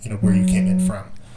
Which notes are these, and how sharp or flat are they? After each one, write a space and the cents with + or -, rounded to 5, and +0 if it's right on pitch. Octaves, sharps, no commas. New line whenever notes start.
F#3 -5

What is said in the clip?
you know where you came in from.